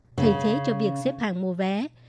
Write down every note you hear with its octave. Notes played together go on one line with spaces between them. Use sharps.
C#3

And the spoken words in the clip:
thay thế cho việc xếp hàng mua vé.